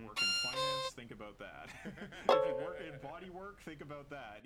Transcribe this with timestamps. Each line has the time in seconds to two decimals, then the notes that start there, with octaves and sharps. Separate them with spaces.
0.16 F6
0.54 C5
2.29 A4 C5 C#5